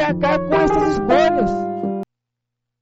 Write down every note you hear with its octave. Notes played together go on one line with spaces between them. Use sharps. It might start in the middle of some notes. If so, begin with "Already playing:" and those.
Already playing: D#3
F2
C#5
D#3 G4
G#4
G4
G#2
F4
G3
G3